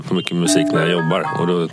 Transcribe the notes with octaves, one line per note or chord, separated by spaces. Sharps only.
F7 G7
D4 E5
G4 A4 D5 E6 G6
A#5 D#6 G#6
F6
G5 A#5 C#6 D#6 G#6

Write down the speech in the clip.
på mycket musik när jag jobbar och då